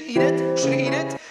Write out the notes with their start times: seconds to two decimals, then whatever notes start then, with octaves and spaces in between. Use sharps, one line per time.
0.16 E3 G3 C4 G4
0.63 C#3
0.86 E4 G#4 C#5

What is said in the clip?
eat it. Should eat it.